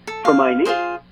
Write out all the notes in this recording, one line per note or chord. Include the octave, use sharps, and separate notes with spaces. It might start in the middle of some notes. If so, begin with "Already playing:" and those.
A4
F5
F4 F#4 G#4 C5